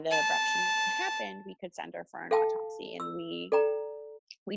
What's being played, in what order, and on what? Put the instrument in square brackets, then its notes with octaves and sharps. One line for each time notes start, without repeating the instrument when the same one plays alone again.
[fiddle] A5
[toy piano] A4 F5 G5 A5
E6
A4 D5 G5 A#5